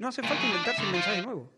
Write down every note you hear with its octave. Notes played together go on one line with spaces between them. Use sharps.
D2 A#2
F#3 G#4
D4 D5
E5
D2 D3
F4 C5